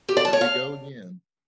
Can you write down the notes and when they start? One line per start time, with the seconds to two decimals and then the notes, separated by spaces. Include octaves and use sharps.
0.09 G4
0.17 D5
0.25 A5
0.33 C#5
0.41 F5